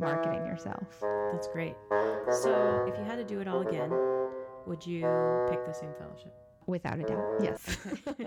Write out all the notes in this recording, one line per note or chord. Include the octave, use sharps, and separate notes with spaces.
E3
G#2
G#2
A2
B2
C3
B2
C3
A2
B2
C3
B2
A2
G#2
A2